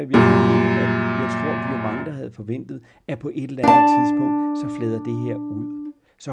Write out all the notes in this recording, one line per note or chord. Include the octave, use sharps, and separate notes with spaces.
F#2 A#2 G3
D4 A5